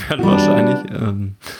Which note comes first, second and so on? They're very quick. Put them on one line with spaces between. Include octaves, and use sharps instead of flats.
F#4 G3 B3 D4